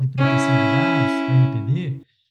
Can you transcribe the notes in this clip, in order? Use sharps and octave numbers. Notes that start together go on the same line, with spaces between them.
C#4 E4